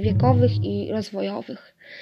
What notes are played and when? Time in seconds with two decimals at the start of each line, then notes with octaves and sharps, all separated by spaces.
0.03 G2
0.08 F#3
0.14 A2
0.20 C3
0.25 G#2